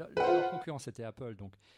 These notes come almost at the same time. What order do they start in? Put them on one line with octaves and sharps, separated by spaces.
B4 F#5 C5 F4